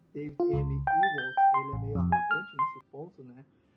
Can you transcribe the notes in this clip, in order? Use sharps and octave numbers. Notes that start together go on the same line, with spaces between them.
F4
C#2
G5
A6
G6
G5
C6
A1
F2
G#5
F6
C6